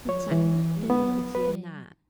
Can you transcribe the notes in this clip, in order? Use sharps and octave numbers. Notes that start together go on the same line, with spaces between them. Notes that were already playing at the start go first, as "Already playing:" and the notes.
C#5
E3
B3
B4